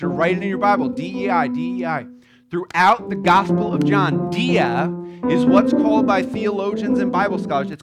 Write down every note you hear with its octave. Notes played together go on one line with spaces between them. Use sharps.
F3
G3
B3
C4
B3
G3
F3
F3
D3
F3
F3
B3
C4
D4
C4
A3
A3
C4
B3
F3
G3
A3
G3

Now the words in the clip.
you to write it in your Bible. D E I. D E I. Throughout the Gospel of John, dia is what's called by theologians and Bible scholars, it's